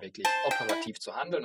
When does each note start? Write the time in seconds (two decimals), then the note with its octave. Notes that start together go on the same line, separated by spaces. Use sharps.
0.25 C5 A5
0.51 G5
0.69 E4